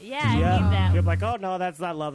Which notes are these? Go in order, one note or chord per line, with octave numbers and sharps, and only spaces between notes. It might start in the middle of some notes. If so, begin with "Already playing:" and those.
A2
E2
G#2
F#2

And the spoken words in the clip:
Yeah, I Yeah. need that. People like, oh no, that's not love.